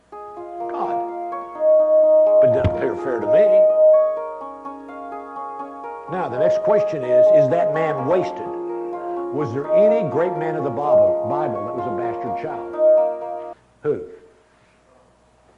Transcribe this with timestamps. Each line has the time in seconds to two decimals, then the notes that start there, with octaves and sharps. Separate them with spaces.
0.12 G#4
0.37 F4
0.60 A#3
0.84 A#3
1.08 F5
1.32 C#5
1.55 D#4
1.79 D#4
2.03 D#4
2.26 G#3
2.51 F3
2.74 A#4
2.98 G#4
3.21 D#4
3.46 G#3
3.69 D#5
3.93 C#5
4.17 A#4
4.41 C#4
4.65 C#4
4.88 F5
5.12 G#4
5.36 C#4
5.59 C#4
5.84 A#4
6.07 C#4
6.31 G#3
6.54 D#5
6.79 G#4
7.03 D#4
7.26 G#3
7.50 G#3
7.74 C#4
7.98 A#3
8.21 F3
8.45 G#4
8.69 A#4
8.93 F4
9.16 C#4
9.40 C#4
9.64 D#4
9.88 A#3
10.12 F3
10.35 A#4
10.59 C#4
10.83 G#3
11.07 F3
11.31 F3
11.55 C#5
11.78 F4
12.03 A#3
12.26 A#3
12.50 A#4
12.73 D#4
12.97 A#3
13.21 A#3